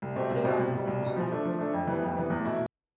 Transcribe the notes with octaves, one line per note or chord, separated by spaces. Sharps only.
C2
B2 A3 C4 G4
C2
B2 A3 C4 G4
C2
B2 G3
C2
B2 G3
F3
A3 D4 A4
F3
A3 D4 A4
F2
E3 G3 B3
F2
E3 G3 B3
E2
B2 A3 E4